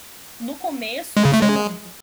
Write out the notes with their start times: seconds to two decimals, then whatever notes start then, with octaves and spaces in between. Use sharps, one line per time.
1.17 G#3
1.25 C#3
1.34 A3
1.42 G#3